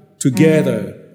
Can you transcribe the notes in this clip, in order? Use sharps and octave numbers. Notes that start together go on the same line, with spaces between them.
F#3